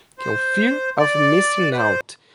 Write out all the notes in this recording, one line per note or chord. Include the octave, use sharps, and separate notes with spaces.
C5
D5
B4
C5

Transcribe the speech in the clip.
que é o Fear of Missing Out.